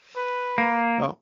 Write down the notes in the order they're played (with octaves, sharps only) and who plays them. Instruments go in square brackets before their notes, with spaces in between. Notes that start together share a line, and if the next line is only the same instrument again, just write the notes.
[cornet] B4
[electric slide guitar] A#3